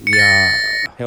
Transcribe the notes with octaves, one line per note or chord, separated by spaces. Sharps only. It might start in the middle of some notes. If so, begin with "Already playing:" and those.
C#7
A6
A#6